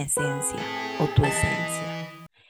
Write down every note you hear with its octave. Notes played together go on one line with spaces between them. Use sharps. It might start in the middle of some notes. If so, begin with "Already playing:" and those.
C4 G#4 B4
E4 A4
E3 D#5 A5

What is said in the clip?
esencia o tu esencia.